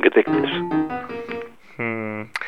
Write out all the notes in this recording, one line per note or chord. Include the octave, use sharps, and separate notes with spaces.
D#3
C#3
F3
D#3
B3
A#3
A#3